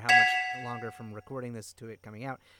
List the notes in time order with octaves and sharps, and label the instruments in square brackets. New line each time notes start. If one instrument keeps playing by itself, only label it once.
[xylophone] F#5 G#6 B6 E7 F7